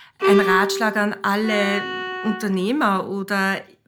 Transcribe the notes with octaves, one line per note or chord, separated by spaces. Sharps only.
G4
F#4